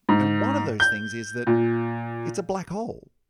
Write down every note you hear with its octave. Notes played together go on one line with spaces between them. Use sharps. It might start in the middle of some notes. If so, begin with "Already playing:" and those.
G#2
G6
A#2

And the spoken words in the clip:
And one of those things is that it's a black hole.